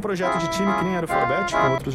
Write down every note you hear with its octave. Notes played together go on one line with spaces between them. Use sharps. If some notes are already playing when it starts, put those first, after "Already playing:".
C4 E4 F4 G#4 E5
C#4 F4 G#4
G#3 C4 F4 G4 F5
G#3 C#4 E4 F4 G#4 E5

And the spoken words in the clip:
projeto de time que nem era o Forbet, com outros